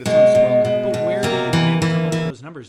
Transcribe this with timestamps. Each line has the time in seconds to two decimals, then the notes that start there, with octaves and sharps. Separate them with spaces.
0.06 B2 G#3
0.35 B2
0.65 B2
0.94 B2
1.23 C3 A#3
1.53 E3
1.82 E3
2.12 E3